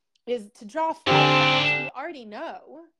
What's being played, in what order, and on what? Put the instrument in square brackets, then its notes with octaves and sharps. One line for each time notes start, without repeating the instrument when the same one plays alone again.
[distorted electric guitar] G#2 D4 [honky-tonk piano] D3 G4 [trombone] C4 [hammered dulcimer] D5 F5 G#5